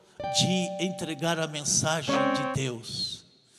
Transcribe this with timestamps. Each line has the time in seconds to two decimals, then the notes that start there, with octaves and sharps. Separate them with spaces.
0.20 D5 G5
2.08 G#3 C4 C#4 C#5 D5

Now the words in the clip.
de entregar a mensagem de Deus.